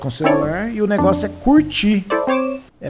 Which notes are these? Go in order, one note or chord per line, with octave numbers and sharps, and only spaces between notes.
C4 C#4 E4 A4 C#5 D5
G1
F2 D4
G1
E4 A4 C5 D5
C4 C5 C#5 D6 E7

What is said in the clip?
com o celular e o negócio é curtir. É